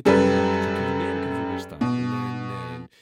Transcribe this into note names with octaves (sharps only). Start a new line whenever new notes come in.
F#2 G3 A4 B4
B2